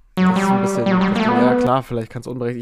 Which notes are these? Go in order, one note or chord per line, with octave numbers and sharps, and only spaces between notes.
F#3
G3
G3
F#3
G3
A#3
A3
B3